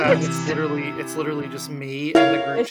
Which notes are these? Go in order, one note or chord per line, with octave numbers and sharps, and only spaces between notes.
C3 E3
E4 A#4 C#5 F5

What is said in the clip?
that, and it's- it's literally it's literally just me and the group It's